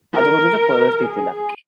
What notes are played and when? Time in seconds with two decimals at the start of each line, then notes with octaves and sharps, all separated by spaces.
0.14 A#4
1.04 G#4